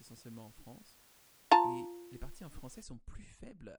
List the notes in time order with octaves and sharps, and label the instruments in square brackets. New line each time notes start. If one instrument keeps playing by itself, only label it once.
[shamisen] F4 A5 A#5